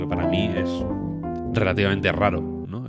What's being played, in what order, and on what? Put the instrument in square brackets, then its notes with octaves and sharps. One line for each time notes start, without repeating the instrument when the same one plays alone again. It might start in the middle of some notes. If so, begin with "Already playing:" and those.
Already playing: [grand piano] D3
F2
[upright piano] E4
[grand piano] F3
[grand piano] F2 [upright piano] C4
[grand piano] G1 [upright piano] C4
[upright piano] D4
[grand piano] E3
[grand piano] E2 [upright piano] F4
[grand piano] E1
C3
D3
E2
G3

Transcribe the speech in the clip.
que para mí es relativamente raro, ¿no?